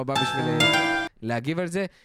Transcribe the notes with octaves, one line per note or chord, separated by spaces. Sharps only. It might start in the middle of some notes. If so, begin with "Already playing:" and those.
G#5 A5 E6 G6
D#3
E4 D5 F5
G5